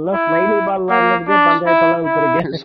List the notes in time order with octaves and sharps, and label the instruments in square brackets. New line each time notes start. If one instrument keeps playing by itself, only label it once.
[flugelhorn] E4
A#3
D4
E4
E4